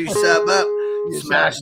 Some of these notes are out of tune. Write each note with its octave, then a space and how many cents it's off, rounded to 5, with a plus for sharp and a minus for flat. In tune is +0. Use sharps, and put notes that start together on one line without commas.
G#4 +0 C6 +0